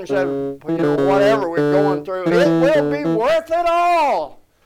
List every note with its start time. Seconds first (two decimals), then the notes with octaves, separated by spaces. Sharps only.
0.09 C#3
0.68 E3
0.79 E3
0.83 D3
0.97 C#3
1.57 D3
2.26 E3
2.31 F3
2.45 E3
2.75 D3
3.04 E3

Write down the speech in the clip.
and said, you know, whatever we're going through, it will be worth it all